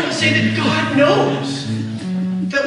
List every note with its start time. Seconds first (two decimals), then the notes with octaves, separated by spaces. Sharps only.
0.20 A2
0.92 C#3
1.64 A2
2.01 F#3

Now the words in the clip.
will say that God knows that